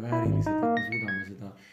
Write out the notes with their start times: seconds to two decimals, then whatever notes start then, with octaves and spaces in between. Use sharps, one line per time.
0.12 E4
0.25 G#1
0.46 D#4
0.63 A#3
0.77 A#6
0.92 C#7
1.08 G#6